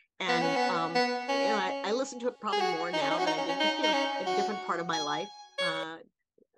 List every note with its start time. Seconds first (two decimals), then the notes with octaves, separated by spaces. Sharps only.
0.28 B3
0.42 C#4
0.56 B3
0.95 B3
1.28 C#4
2.52 G#4
2.61 F#4
2.93 D#4
3.01 C#4
3.10 D#4
3.18 F#4
3.27 D#4
3.38 C#4
3.49 C#4
3.60 D#4
3.83 D#4
3.93 C#4
4.26 F#4
4.93 G#5
5.58 C#5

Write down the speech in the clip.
and um, you know, I, I listen to it probably more now than I did because you know, a different part of my life. Uh,